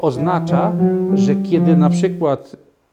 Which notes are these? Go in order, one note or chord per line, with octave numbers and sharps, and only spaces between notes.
E3
F3
F#3
G3
F3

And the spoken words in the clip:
oznacza, że kiedy na przykład